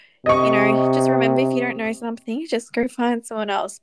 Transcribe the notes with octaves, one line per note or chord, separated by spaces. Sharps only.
C3 D#5 C#6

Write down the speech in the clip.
you know, just remember if you don't know something, just go find someone else.